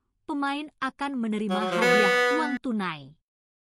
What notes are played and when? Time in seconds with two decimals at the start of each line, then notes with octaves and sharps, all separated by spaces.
1.50 F#3
1.60 F#3
1.71 F3
1.82 B3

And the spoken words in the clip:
pemain akan menerima hadiah uang tunai.